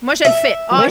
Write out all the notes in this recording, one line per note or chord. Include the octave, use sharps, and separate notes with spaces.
E5